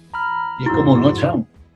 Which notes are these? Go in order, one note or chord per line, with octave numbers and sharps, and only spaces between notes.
A#5 B5 F6
F2 G#2 E4 F#4 C6 E6